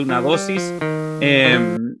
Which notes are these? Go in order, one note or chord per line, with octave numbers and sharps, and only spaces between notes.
F3
G3
F3
D#3
D#3
F3